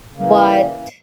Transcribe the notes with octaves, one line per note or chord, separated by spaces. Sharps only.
C#3 E3 A#3